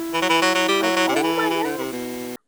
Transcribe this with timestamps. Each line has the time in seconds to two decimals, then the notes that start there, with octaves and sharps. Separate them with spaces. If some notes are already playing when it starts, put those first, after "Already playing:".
Already playing: E4
0.14 E3
0.22 F#3
0.29 E3
0.42 F#3
0.55 F#3
0.68 G3
0.83 F#3
0.96 F#3
1.08 C3
1.16 D3
1.23 E3
1.50 E3
1.64 D3
1.78 C3
1.92 B2